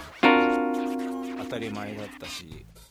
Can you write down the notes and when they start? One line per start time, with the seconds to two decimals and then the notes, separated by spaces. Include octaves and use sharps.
0.23 C4 D4 F4 F#4 A#4 B5